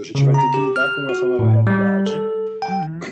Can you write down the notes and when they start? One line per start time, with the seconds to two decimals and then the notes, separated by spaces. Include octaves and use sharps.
0.15 C#3
0.34 A#5
0.54 G4
0.76 F6
1.09 F#4
1.39 A2
1.67 G3
2.06 A4
2.62 G5